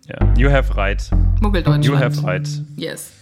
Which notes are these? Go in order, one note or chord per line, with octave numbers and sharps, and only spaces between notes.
G1
F1
D3